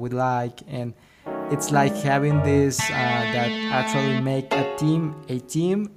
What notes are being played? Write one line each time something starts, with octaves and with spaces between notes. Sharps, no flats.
D#3 F#3 A3 C#4
G#3 D5
F#2 C#4 A#4
A3
C#4 F#4 G#4 F5 A5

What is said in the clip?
we like. And it's like having this uh, that actually make a team a team